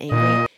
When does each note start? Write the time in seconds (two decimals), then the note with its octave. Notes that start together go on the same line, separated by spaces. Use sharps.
0.12 A#2 D#5